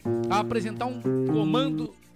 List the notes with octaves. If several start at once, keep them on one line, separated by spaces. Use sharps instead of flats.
A#2
C3
D#3